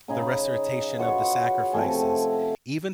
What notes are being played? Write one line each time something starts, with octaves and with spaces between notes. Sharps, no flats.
C#3 D#4 G#4 B5
F4 F#4 B4 C#5
C3 F3 A3 G#5